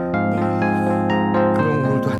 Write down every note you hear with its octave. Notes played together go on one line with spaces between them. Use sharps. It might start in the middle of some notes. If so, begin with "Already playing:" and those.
Already playing: F3 C4 D#5
G#2 F5
F3 C4
G#2 G#5
F3 C4
G#2 A#5
F3 C4 C5
A#2 C5
G#3 C4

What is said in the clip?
네. 그럼 오늘도 안